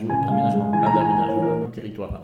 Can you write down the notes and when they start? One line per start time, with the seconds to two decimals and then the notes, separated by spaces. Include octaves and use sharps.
0.10 C#3 G#5
0.30 G#3 F5
0.52 G#3
0.73 E3 G#5
0.86 A#5
0.94 E3
1.01 G#5
1.14 A#3 G#5
1.28 C#5
1.36 E3
1.42 A#4